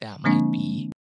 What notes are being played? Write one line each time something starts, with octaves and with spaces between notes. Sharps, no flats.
D3 F3 G#3 A#3 C4 D4